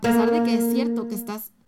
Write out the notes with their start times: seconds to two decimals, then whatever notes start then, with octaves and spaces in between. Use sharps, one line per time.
0.04 A#3